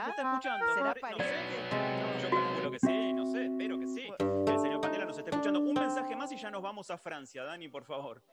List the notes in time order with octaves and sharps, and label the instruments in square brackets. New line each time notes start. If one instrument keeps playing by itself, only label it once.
[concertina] G#5
C4
G5
A#4
C#4
[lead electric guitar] F#3 B3 [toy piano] D5
[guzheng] C3 G#3 A5
[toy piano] F#4
[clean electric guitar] C4 F#4 E5
[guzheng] G2
A3
D#4
D4
C4